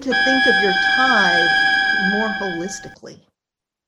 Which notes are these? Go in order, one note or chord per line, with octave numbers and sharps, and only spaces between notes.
G5 G#6